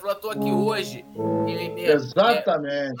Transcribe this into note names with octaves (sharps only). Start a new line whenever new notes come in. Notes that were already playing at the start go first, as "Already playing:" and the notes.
C#3 G#3
A2 E3 G#3 A4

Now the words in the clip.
Falou: tô aqui hoje. Que me, Exatamente.